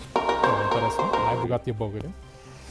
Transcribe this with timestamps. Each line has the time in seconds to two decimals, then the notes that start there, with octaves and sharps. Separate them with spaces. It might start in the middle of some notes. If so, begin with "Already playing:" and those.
0.16 A#4
0.29 A#4
0.44 C5
0.71 A#4
0.99 C5
1.13 A#4